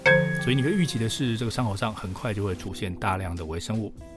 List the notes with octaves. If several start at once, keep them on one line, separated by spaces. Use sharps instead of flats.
D3 F3 C5 G#6 C#7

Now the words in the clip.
所以你可以预期的是，这个伤口上很快就会出现大量的微生物。